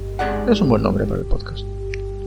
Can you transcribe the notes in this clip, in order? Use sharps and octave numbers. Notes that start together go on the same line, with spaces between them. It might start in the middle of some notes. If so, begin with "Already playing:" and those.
G#2 G#4 D5 F#5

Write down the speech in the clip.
Es un buen nombre para el podcast.